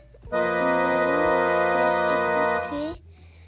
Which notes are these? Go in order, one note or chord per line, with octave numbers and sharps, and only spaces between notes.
F3 A#3 B4 D#5